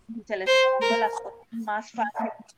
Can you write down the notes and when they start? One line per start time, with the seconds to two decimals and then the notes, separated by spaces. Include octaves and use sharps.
0.47 C5
0.82 A#4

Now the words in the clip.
se les está dando las cosas más fáciles,